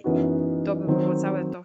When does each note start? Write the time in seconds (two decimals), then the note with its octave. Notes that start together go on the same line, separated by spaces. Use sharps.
0.04 F#2 E3 B3 D#4 F#4
0.87 D#3 F#3 C4